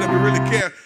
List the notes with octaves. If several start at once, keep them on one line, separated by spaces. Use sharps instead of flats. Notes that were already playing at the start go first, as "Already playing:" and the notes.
Already playing: C2 G3 F4
C3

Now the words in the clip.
that we really care,